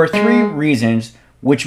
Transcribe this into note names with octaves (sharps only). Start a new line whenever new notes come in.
G#3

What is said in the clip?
are three reasons which